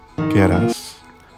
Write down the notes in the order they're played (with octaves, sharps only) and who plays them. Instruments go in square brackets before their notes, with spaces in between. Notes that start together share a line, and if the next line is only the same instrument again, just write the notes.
[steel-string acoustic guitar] D#3
A#3 F4